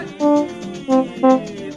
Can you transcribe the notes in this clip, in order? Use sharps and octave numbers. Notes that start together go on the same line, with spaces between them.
D4
C4
C4